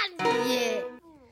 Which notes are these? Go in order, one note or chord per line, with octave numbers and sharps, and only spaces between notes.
F#3
A#4
B3